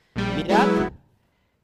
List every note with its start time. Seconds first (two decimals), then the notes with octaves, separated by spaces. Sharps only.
0.16 A#1 G3
0.49 F#3 G#3 B3 E4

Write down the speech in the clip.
Mirad